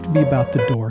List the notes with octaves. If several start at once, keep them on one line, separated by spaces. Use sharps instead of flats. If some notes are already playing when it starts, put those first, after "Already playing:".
Already playing: F2 F3 G#3
C#5
C#5
B4